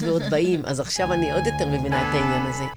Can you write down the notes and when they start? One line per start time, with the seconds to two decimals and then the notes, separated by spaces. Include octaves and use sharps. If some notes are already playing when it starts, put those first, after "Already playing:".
0.98 D2 G#5
1.92 B3 D4 A4 G#5 B5